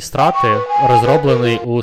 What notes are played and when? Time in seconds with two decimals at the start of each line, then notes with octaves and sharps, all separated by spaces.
0.18 G5
0.34 C#6
0.52 B4
0.68 G#5
1.03 B4
1.27 A#4
1.43 F4